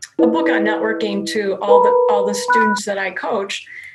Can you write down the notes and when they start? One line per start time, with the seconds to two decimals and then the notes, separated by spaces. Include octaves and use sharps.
0.19 E4 B4 C5 D#5
1.68 A#4 B4 A#5 B5
2.48 B5 F#6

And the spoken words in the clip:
a book on networking to all the all the students that i coach